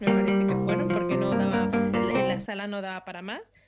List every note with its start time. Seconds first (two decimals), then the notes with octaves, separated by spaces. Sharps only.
0.07 G3 A#3
0.28 G3
0.49 C2
0.69 F3
0.90 F3
1.11 C3
1.32 G2 A#3
1.52 G2 A#3
1.73 G2 A#3
1.94 A#2 A#3
2.11 A#3
2.14 C2 C4